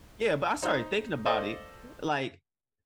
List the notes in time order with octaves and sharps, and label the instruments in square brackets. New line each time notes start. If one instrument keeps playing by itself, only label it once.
[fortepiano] D#4 C5
A4 C5 D5 D#5 F5